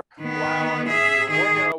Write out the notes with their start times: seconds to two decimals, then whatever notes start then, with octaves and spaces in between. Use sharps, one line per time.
0.21 D#3 B3
0.88 G#4 E5
1.31 D#3 G#4